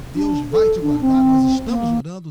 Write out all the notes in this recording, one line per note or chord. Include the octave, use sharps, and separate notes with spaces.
D4
A4
D4
C4
A#3